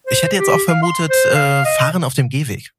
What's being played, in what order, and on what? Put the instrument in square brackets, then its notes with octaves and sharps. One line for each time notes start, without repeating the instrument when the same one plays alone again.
[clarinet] C5
G4
F5
C6
C5
F5
D#5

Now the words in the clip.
Ich hätte jetzt auch vermutet, äh, Fahren auf dem Gehweg.